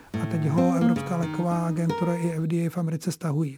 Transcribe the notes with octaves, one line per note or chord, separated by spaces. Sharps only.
A2
C4
A#3
C#3
D#3
D#4
A#4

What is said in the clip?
a teď ho Evropská léková agentura i FDA v Americe stahují.